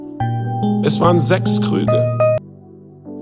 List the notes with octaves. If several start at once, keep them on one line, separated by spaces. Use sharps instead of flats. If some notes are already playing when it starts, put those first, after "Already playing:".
A#2 G5
G#3
A#2
G#3
A#2 D#5
D#5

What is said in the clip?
Es waren sechs Krüge.